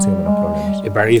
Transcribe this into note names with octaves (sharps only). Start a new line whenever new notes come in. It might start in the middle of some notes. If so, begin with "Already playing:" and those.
Already playing: G3
G#3
G3